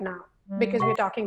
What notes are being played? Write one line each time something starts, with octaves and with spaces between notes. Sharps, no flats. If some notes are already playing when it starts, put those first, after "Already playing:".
G3
C3 F#5 C#6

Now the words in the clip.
now because we're talking